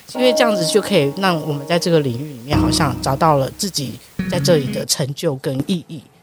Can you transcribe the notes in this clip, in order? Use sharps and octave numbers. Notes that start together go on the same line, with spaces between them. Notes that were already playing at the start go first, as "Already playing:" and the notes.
D#3 C#4 A#4
C2 G2 F3 D#4 D6 E7
F#3
C#3
B3
G#3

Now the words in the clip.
因为这样子就可以让我们在这个领域里面好像找到了自己在这里的成就跟意义。